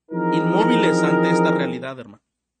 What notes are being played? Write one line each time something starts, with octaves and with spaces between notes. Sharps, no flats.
E3 F3 C4 D#4 G#4 A#4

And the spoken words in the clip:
inmóviles ante esta realidad, hermano.